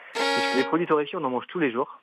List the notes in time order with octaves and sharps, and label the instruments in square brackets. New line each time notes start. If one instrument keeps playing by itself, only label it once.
[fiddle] C#4 A#4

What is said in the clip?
puisque les produits torréfiés, on en mange tous les jours.